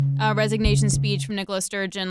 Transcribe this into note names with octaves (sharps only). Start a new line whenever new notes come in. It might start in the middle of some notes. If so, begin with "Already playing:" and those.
Already playing: C#3
C#3
C#3